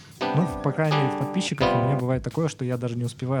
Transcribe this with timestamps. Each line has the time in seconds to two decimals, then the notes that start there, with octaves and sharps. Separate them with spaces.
0.21 C3 G3 B3 D4 G4
0.91 D3 G3 D4 G#4
1.61 C3 G3 B3 F4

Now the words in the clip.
Ну, по крайней мере, в подписчиках у меня бывает такое, что я даже не успеваю